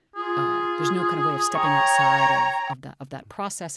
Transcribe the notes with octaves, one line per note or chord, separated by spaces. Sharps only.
F4 G#4
C#5 G5 A#5 C#6